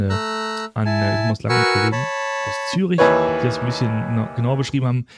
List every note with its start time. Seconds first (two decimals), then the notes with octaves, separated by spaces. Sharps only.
0.10 A3 A#5 E6 F#6
0.85 E4 G#5 A5
1.49 F#4 A#4 B4 G#5 C#6 E6
1.92 C#5 A5 B5
2.98 D#2 E3 B4 C#5